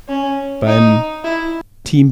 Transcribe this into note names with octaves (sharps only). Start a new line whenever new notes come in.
C#4
D#4
E4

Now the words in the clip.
beim Team